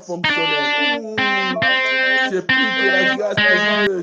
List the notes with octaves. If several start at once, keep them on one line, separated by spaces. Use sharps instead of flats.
D#4
D4
C4
C4
C4
G#3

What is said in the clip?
fonctionnelle. Mm. Je prie que la grâce de Dieu